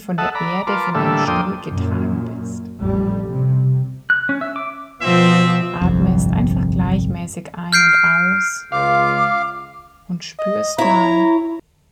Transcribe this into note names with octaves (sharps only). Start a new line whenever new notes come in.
A4 D#5 E5 F#5 A5
D5 A#5 B5
F4 A#4 B4 A5 C6 D6
A2 D3 G3 A#3 A4 E5
F2 A#3 D4 G5 C6 D#6
F#2 A#2
A1 F2 G3
C3
F#6
C#4
E5
D6
B2 F3 C4 E5
G1 C2 F2
F6 G6 C7 D7
C#2 F4 F5 D6
D#5
E4 C#5 A#5